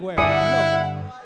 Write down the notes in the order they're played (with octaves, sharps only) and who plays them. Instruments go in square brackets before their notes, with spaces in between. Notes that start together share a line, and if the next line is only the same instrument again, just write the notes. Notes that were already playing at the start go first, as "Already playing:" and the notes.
[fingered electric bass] G2 D3 [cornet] E4 [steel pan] D5 G#5 D#6 [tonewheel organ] F#5